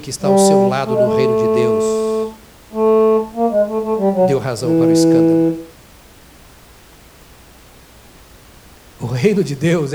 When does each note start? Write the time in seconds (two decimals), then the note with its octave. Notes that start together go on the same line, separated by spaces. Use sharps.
0.22 G3
0.85 A3
0.94 G#3
1.04 A3
2.73 A3
3.35 A#3
3.51 G#3
3.67 A3
3.83 A3
3.98 G3
4.14 F#3
4.61 E3